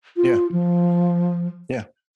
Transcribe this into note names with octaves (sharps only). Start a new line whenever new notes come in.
F4
F3